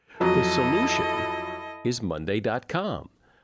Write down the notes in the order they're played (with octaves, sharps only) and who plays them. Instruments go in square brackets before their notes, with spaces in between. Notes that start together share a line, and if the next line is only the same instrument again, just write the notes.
[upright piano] F2 F#3 [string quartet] E4 A4 D#5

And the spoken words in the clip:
The solution is Monday.com.